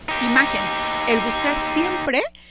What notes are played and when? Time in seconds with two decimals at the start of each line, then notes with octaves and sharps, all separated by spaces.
0.09 D#4 G4